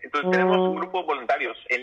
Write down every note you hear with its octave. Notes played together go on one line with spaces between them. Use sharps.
F#3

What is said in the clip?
entonces tenemos un grupo de voluntarios en